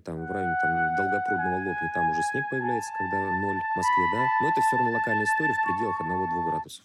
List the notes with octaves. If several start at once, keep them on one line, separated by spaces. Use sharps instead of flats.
F#5
G#5
A5
B5
A5
C#6
A5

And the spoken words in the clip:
там в районе там, Долгопрудного Лобни, там уже снег появляется, когда ноль в Москве, да. Но это все равно локальная история в пределах 1-2 градусов.